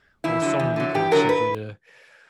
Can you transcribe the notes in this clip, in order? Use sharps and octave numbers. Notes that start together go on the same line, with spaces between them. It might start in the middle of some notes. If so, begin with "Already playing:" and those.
E2 E4
D3 F#3
E2
D3 F#3
E2 G4
D3 F#3 A#4
B4